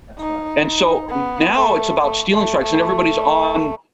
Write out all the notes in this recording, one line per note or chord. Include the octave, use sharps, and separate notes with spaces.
D#4
D#4
B3
A3
A3
A3
A3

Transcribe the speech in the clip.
That's right. And so now it's about stealing strikes, and everybody's on